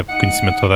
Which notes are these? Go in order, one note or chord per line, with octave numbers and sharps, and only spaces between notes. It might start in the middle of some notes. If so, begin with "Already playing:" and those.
D#4 F#5